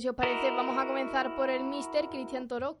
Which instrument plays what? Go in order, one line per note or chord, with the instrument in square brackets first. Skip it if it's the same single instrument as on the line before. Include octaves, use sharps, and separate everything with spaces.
[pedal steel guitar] E4 F#4 A#4 D#5